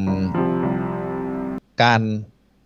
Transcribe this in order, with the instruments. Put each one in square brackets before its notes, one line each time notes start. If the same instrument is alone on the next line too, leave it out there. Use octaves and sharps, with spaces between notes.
[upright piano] C2
C3 F3
C2